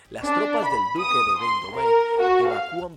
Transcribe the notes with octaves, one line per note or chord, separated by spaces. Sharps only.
D4
B5
D#6
C6
A#4
F#4
F5